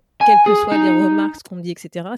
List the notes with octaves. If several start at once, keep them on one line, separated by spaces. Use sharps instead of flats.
G#5
G#4
D#4